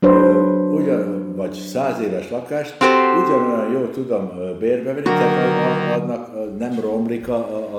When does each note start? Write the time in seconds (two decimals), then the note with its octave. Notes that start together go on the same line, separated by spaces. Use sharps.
0.02 F#3 D4 B4 C5
2.81 C4 F#4 G4 A4 C5
5.06 D3 D#3 F#3 A#3 F#4 A#4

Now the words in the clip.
ugyan, vagy száz éves lakást ugyanolyan jól tudom bérbe venni, tehát annak nem romlik a-